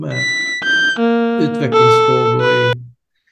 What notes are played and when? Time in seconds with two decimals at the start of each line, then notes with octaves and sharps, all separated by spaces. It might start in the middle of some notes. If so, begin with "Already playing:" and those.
0.13 B6
0.64 G6
0.99 A#3
1.73 A4
2.41 B4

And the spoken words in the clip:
med utvecklingsfrågor i,